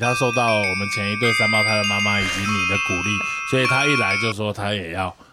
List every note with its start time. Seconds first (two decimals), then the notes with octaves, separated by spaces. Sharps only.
0.03 D6 G6 D#7
0.18 D#7
0.33 D#7
0.48 D7
0.64 C#7
0.93 C#7
1.23 D#6 G6 C7
1.38 C7
1.54 C7
1.68 D#7
1.84 F7
2.00 F7
2.15 G7
2.29 F7
2.44 C#6 E6 G6 D#7
2.59 D#7
2.75 E7
2.90 E7
3.04 D#7
3.65 C#6 F6 D7
3.80 D#7
3.96 D7
4.11 C#7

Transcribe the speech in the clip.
他受到我们前一对三胞胎的妈妈以及你的鼓励，所以他一来就说他也要。